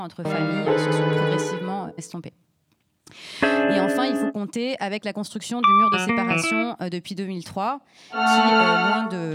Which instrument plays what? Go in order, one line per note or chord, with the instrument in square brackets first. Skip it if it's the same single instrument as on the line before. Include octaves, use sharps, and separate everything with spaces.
[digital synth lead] D#3 [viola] G3 F5
[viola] D3 B4 [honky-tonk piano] G#4 A4 C5
[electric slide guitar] C#4 D4 G#4 C5 D5 E5
[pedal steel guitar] D6
F#3
A#3
E3
E4
[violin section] A3 A4 F#5 F6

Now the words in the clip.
entre familles se sont progressivement estompées. Et enfin, il faut compter avec la construction du mur de séparation euh, depuis 2003, qui, euh, loin de